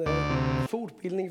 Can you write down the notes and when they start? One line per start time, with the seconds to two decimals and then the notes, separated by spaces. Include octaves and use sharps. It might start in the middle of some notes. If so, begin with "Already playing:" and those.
0.06 D2 D5
0.30 C3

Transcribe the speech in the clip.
eh, fortbildning